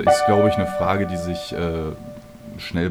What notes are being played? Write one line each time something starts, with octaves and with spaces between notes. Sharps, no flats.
D5 F#5